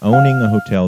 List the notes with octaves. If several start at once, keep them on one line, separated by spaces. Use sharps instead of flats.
F5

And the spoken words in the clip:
owning a hotel,